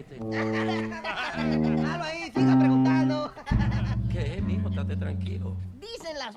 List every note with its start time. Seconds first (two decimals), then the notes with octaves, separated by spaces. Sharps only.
0.17 A2
1.34 D#2
2.36 C3
3.51 B1 A2 G#3
4.38 F#2 G#3